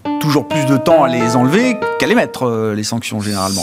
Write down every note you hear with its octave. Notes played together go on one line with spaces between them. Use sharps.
D4
D#4
E3
A4
D#5
A#4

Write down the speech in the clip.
toujours plus de temps à les enlever qu'à les mettre, les sanctions, généralement.